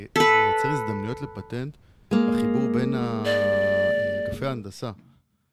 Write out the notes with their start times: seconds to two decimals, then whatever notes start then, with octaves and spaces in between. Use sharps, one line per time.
0.16 A4 B4
2.11 G#3 A#3
3.25 D5